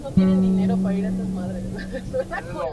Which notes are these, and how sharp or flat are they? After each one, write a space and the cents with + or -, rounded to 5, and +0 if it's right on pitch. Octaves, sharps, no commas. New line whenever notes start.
F#3 +30